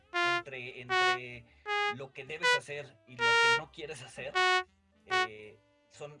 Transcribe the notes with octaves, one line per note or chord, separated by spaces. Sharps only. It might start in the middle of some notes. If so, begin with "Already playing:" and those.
F4
F#4
G#4
B4
A#4
F#4
F#4